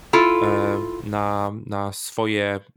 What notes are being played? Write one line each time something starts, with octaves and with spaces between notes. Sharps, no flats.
E4 F4 A4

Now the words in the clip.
e, na, na, swoje,